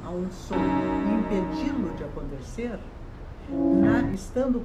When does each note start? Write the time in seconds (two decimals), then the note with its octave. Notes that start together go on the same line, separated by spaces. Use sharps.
0.53 F#2 D#4
3.49 F3 C#4 E4
3.82 G#1 C#2 A2